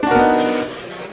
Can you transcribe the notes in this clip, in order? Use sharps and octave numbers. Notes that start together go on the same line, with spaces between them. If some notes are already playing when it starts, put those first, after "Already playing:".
B3 D4 D#4 F#4 A#4